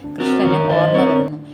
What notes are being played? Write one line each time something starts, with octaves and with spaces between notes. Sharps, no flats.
C4 F#4 A#4
D#3 A#4 C#5
D#3 C5 D#5
C4 A#4 C#5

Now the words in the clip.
കൃഷ്ണന് ഓർമ്മ വരുന്നു.